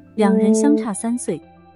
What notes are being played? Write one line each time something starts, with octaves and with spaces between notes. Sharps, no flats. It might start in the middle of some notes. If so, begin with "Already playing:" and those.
A3